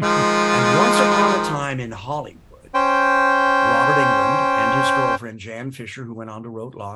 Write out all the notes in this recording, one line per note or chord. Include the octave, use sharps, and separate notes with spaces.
D#3 F3 G#3 F4
C#4 C5 G5